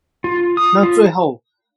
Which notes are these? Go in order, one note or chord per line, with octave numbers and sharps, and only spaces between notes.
F4
D#6
F4